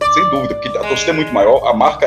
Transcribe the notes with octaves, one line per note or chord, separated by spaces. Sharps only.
D5
G#3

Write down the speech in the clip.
sem dúvida, porque a torcida é muito maior, a marca